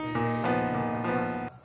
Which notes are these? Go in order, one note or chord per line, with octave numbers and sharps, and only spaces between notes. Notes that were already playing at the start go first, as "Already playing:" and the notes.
Already playing: D#4
A#2
F3 B3
A#2
F3 B3